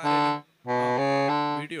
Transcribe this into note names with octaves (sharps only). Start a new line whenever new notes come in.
D3
B2
C#3
D3